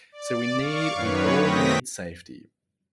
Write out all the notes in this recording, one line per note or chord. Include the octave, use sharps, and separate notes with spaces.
D5
F5 C#6 D6
F#2 D#3 B4 C#5
A3 C4 G5 D#6 A#6 B6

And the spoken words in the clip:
So we need, we all need safety.